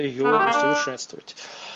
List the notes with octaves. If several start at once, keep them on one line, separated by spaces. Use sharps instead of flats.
B3
A3
G4
A#3
D4